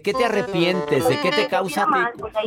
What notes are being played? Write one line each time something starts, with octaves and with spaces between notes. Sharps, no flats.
C4
B3
G3
F#3
E3
D3
D3
E3
D4
C4
D4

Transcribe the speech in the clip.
qué te arrepientes? ¿De qué te causa?